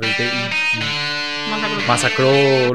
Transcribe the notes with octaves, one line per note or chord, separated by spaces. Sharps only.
G3
D#4
D3
G2
A3
A3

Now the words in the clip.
Richter y Masacró masacró